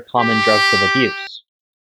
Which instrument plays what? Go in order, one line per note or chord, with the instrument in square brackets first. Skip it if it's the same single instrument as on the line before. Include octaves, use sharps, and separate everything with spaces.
[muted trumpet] G4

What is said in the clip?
common drugs of abuse.